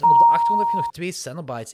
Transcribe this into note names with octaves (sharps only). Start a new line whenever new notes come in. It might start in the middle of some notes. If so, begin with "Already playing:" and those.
A#5